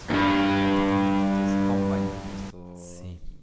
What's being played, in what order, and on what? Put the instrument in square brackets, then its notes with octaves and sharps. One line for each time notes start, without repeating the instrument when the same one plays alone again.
[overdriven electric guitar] D2 G2